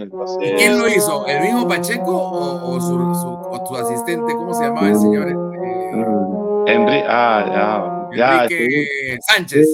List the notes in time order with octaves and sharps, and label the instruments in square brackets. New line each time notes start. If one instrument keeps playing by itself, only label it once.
[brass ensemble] F#3
G#3
G#3
F#3
F3
F#3
F3
F3
F#3
A#3
A#3
A#3
G#3
F3
F#3
F#3
G#3
F#3
F3